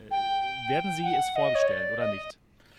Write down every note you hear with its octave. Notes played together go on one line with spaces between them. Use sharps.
G5
F#5
D#5
C#5
D5
D#5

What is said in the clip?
Äh, Werden sie es vorbestellen oder nicht?